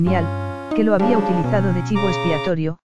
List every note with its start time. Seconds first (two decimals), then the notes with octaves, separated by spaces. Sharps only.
0.06 G2 C#4 F4
0.71 D#4
0.99 C#3 F3 G3 D4
1.44 B2 F#3 C#4
1.95 C#3 A#5 D6